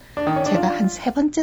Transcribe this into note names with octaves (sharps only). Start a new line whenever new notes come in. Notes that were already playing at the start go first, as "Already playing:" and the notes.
D4
D#3
C#4
D4
F4